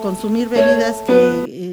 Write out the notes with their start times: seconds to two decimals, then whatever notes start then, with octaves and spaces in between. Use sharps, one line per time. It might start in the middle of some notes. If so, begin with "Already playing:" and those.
Already playing: A3
0.56 A3 C#5
1.07 B3 B4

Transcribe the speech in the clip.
consumir bebidas que